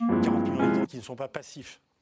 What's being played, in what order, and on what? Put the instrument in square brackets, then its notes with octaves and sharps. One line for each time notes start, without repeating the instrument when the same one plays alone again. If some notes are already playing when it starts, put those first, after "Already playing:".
Already playing: [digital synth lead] A#3
[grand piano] G2 F3 G#3 C4 E4
[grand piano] C3 F3 G#3 E4 [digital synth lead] C#4